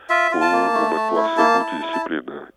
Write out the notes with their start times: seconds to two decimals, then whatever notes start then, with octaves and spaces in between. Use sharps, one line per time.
0.09 F4 E5
0.31 F4
0.41 A5
0.52 A#3
0.74 A3
0.95 A3
1.16 E4
1.37 A#3 A5
1.59 E4
1.81 E4
1.93 A5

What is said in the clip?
com uma atuação multidisciplinar.